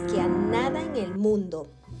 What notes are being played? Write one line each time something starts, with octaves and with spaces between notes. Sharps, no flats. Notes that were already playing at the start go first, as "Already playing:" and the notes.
Already playing: G#1 F3
G#2
G#1